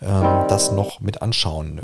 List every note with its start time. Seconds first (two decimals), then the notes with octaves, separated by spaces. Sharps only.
0.21 D#3 G3 C4